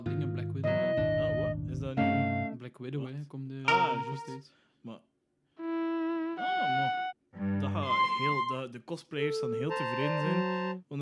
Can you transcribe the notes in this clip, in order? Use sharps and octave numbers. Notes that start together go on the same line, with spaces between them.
G#2 D#3 F4
E2 F#3 D#5
D#1 G#1 B2 D4
G2 C3 A3 C#4 D#4 F5
A#4
E4
F#5
G2
C6
A4
C5 A5 A#5
D5
F#3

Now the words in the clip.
dingen Black Widow wel. Ah, wat? Is dat nu... Black Widow, hè, komt de Ah, binnenkort juist. uit. Maar... Ah, maar... Dat gaat heel... Dat, de cosplayers gaan heel tevreden zijn. Want